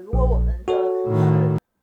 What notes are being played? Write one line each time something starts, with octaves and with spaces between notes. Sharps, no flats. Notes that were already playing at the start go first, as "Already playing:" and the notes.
A#1
F#4 A4 C#5
A2 D#3